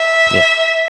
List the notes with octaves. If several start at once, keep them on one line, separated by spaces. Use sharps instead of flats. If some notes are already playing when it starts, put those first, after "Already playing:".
Already playing: E5